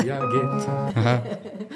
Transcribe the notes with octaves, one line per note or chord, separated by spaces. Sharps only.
B3 D#6
C#3
G#3
C#3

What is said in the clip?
Ja, geht.